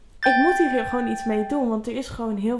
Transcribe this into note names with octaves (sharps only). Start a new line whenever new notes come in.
G5 G6 A6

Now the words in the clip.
ik moet hier gewoon iets mee doen, want er is gewoon heel